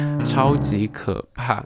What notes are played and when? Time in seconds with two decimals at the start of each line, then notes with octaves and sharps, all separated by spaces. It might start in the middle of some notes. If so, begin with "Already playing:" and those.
Already playing: D3
0.19 A#2
0.47 C2